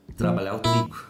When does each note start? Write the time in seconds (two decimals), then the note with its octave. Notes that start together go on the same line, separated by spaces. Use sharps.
0.20 A#2 F3
0.64 A#2 E4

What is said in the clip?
trabalhar o trigo.